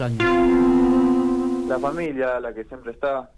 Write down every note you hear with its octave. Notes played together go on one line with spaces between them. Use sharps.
B3 C4 F4